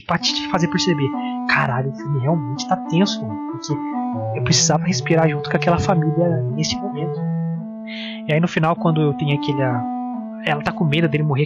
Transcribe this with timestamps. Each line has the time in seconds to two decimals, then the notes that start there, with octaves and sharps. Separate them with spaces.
0.20 B3
0.27 D4
1.14 B3
1.56 A3
1.99 E4
2.28 D4
2.57 B3
2.85 D4
3.07 A3
3.29 D4
3.49 E4
3.70 D4
3.93 B3
4.14 A2
4.35 B2
4.56 E3
4.89 B2
5.00 D3
5.43 D3
6.28 B2
6.50 A3
6.71 B3
6.93 D3
7.15 E3
7.57 A3
8.77 A3
8.86 B3
9.28 D4
9.71 B3
10.15 A3